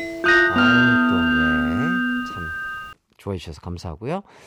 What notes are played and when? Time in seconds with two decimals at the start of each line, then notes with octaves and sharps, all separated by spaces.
0.24 F4 D#6 F#6 G6 A#6
0.56 B3 F6 F7